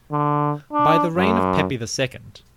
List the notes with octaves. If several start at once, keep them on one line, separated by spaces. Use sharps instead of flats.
D3
D4
F#2